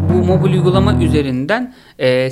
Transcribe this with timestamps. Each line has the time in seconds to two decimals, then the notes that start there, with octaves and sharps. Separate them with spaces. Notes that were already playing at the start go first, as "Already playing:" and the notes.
Already playing: F#2 D3
0.09 F#3 A3
0.30 G2 D3 E3
0.73 E2 B2